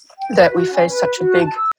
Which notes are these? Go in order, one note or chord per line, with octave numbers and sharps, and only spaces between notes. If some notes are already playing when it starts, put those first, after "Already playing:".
G5
B4
F#4
C#4
B4
F#4
A5
E6